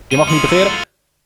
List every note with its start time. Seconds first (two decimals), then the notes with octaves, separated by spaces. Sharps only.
0.11 G3 D#7
0.27 A3 C#4 F4 D#5 C#7 F#7
0.49 C3 F3 F#3 G#3 E6
0.66 A3 F4